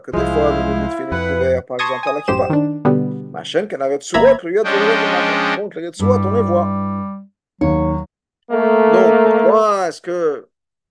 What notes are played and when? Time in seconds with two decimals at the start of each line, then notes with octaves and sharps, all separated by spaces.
0.13 C2 F3 G#3 E4 C5 F5
1.12 F2 B4 F#5
1.79 A5 C6 C#6 D#6 G#6 A#6
2.03 G#5 D#6
2.27 A1 F#2 G4 C5 E7
2.50 D#3 D4
2.85 B2 D3 G3 B3
4.14 G#1 A#3 E5 A#5 B5 G#6
4.64 F3 G#3 C#4 D4 D#5 G5
5.99 G2 G3 E4
7.61 D#2 F#3 C#5
8.51 A3 A#3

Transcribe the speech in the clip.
Que des fois, le nez des tefilin est couvert, par exemple, par la kippa. Machen, qu'en avait tsuot, le yad verodot le mata. Par contre, les tsuot, on les voit. Donc, pourquoi est-ce que